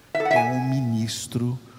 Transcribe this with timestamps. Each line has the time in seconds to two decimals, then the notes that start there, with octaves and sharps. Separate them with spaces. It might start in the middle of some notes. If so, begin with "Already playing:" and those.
0.15 E5
0.20 A4
0.25 F#5
0.31 E5
0.36 G#5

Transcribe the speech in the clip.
é um ministro